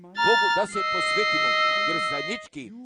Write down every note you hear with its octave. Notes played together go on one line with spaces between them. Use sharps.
A#5 F6 A6
D#5 E6 C7